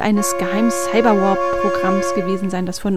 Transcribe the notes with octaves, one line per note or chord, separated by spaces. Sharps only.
F4 C#5